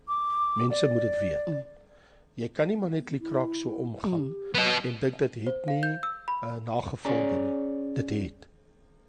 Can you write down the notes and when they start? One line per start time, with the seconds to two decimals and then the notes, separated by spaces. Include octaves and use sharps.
0.08 D6
0.70 D5
3.21 E4
4.15 G4
4.54 F#3 B3 D#5
5.47 C5
5.68 F5
5.83 G6
6.03 E6
6.28 B5
7.05 C#4 G#4 C#5 D5 G#5 A#5